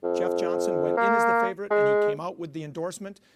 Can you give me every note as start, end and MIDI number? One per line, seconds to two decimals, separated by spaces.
0.03 0.93 41
0.97 1.46 58
1.70 2.10 56